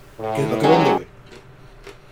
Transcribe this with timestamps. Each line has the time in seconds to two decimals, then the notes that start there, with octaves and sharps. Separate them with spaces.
0.18 A2
0.63 F#3 G#3 C#4 G4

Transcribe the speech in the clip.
¿Qué es lo que vende, güey?